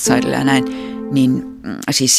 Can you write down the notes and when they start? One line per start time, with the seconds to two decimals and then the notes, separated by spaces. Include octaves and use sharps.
0.06 A3 C4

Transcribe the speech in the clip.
Sidella ja näin, niin siis